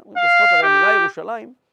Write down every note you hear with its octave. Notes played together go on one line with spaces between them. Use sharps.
F5
G4